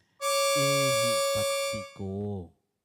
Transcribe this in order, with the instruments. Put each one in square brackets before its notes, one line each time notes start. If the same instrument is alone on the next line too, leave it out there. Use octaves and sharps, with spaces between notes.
[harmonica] C#5 D6